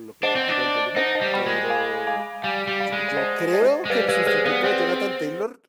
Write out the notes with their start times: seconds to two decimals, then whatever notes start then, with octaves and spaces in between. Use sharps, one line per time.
0.23 D4 C5 D#5
0.36 C4
0.49 D4
0.96 D#4 C5 D#5
1.15 C5 D#5
1.21 G3
1.34 G5 B5
1.46 G#3
1.70 F5 G#5
2.07 F5 G#5
2.43 G3 F5 G#5
2.67 G3
2.80 D5 F5
2.92 G#3
3.08 D5
3.17 C5 D#5
3.53 C5 D#5
3.85 G#3
3.90 G3 B4 D5
4.08 G#3 G4 B4
4.26 G#3 G#4 C5
4.45 B3 B4 D5
4.63 C4 G#4 C5